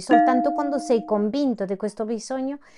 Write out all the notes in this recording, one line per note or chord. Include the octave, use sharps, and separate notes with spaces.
D#4 F5